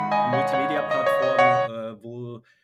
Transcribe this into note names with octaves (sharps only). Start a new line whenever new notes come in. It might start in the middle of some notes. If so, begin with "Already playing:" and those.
Already playing: G#2 D#3 F#5 B5
D#5 G#5
C#5 F#5
C#5 F#5
D#5
D#5
C#5
D#5
C#5 F#5